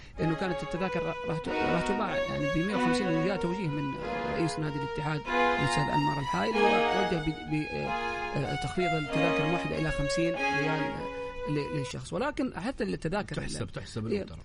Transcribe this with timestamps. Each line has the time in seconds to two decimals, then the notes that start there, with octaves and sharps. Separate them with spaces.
0.18 C#4 G#4 D#5
0.50 C#5
0.82 B4
1.45 B3 D#4 F#4 A#4
2.09 C#5
2.40 C#5
2.73 B3 F#4 B4
3.04 C#5
3.36 A#4
3.68 B4
4.00 A#3 F4 G#4 B4
4.63 A#4
5.27 B3 F4 G#4 B4
5.58 A#5
5.91 A#5
6.23 B5
6.54 A#3 D#4 G#4 G#5
6.86 F#5
7.18 F#5
7.50 G#5
7.82 A#3 F4 G#4
8.45 F#5
8.77 F5
9.09 A#3 C#4 F4 D#5
9.73 C#5
10.36 C#4 G#4 G#5
10.68 A#4
11.00 B4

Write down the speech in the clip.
إنه كانت التذاكر راح راح تباع يعني ب 150 وجاء توجيه من رئيس نادي الاتحاد الأستاذ أنمار الحايلي ووجه بتخفيض التذاكر الموحده إلى 50 ريال آه، للشخص ولكن حتى التذاكر تحسب تحسب إيه،